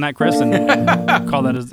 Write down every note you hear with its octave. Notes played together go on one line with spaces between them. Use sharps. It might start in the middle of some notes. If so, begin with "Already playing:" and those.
A#3 D4 A4 D5 F5
A2 F3 A#3
A3 C4